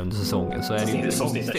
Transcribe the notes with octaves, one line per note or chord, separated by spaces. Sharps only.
F#3 G#3 B3
F#5
A3 A#3 G4
E3 F3 A#3 C4
A#2 C4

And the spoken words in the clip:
under säsongen så är så det ju inte som konstigt.